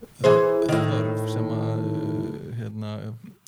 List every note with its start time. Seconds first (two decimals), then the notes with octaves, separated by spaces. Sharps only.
0.24 E3 G#4 C5
0.69 A2 D#3